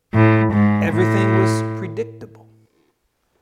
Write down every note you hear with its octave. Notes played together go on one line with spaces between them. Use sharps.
A2
G#2
A2